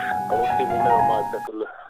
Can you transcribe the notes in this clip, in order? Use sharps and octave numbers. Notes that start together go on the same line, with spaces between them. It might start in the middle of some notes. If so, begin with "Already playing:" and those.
Already playing: F#5 G#5
G#5
F#5
G#5
F5
G#5
A#5
G#5